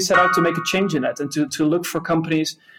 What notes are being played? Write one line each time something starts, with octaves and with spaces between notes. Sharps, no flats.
C#6 D#6 F6 F#6 A#6